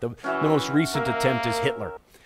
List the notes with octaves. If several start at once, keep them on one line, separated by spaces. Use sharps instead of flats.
E3 C#4 F#4 E5
A#3 A#4 E5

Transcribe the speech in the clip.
The, the most recent attempt is Hitler.